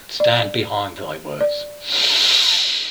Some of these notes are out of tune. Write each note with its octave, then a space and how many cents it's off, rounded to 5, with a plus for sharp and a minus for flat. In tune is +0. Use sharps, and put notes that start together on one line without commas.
D5 +20
D5 +5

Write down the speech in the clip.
Stand behind thy words